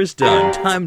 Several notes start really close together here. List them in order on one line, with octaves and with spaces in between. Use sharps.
A#5 G4 F5 D5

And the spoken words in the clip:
is done. Time